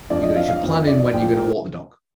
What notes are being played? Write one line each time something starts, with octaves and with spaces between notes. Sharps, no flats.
F2 D3 F3 D5
D#5
F5
F5
F2 D#3
D5
A#2 F3 G5
A#4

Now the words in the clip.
You're going to, you should plan in when you're going to walk the dog.